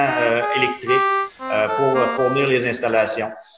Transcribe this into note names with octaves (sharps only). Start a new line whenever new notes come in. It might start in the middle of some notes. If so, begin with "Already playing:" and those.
D#4
G#4
G4
C4
A4
A#3
G4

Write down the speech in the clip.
euh, électrique euh, pour fournir les installations.